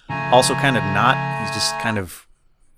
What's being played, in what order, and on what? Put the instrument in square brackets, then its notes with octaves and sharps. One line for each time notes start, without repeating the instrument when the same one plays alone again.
[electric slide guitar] C#3 F3 [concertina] A3 G#5 A#5